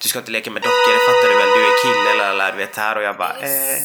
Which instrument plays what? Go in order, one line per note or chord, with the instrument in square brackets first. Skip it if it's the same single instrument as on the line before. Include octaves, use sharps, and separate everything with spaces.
[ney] B4 [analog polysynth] A#5 B5 D#6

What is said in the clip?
Du ska inte leka med dockor, det fattar du väl? Du är kille lalala, du vet här och jag bara Är det eh.